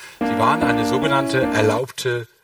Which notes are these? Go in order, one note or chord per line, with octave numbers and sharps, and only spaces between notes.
A#3 D4
A#3 D4
C#4 E4
A#3 D4